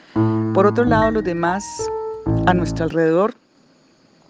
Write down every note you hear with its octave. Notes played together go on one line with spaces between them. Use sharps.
A2
G#1
A#6
A#5
A4
A1